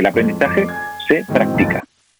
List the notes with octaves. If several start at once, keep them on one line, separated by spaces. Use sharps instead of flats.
F2 A2 G#3
F2 D6 C7
G#5 G#6
G#2 B2 D#3 E3 C4
B1 F2 A6